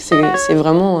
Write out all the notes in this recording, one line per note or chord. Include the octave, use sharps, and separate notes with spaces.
D#5
F#4
C#5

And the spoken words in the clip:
C'est vraiment...